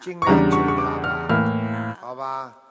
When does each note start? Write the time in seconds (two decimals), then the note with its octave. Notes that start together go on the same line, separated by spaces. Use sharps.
0.22 C#6
0.27 E2 C#3 G3 D4 A#5
0.52 C#6
0.68 C#6
0.78 D6
1.04 F6
1.29 A2 E3 A#3 F6